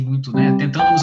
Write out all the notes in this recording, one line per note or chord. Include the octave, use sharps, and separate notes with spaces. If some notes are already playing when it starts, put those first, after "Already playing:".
C3 G3
G5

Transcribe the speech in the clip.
muito, né, tentando nos